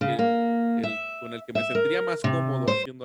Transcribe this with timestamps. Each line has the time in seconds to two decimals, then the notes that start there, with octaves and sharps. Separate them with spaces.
0.01 C#3
0.19 A#3
0.83 E5
1.55 E5
1.75 A#4
2.24 C3
2.68 C5